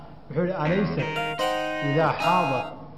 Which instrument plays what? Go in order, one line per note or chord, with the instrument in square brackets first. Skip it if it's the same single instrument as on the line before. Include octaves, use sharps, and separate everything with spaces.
[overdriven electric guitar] E2
D#3 A#4
[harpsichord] F5
[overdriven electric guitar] D#4 [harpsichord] C5 F#5 G5
[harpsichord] D#4 E5 F5 [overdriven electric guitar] G#5